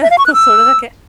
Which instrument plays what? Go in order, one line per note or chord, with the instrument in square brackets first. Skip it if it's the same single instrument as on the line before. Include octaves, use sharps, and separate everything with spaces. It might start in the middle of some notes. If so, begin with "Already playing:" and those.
[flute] E5
F5
C#6
F#6
E6